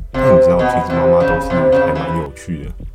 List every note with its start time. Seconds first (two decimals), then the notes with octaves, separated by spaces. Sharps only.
0.14 C3
0.59 B2
0.90 C3
1.20 C#3
1.50 C3
1.72 C#3
1.95 E3